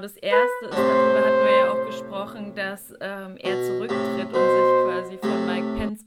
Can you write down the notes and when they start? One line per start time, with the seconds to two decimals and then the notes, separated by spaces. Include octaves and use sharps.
0.31 B4
0.72 D3
0.76 A2 C3 C5
3.45 B2
3.89 A2 C3
4.34 B2 C5
5.23 A2 C3